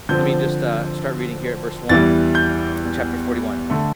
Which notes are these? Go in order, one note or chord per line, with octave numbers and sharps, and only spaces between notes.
D3 F3 C4 G6
E2 E3 G3 A6
G6
D3 A3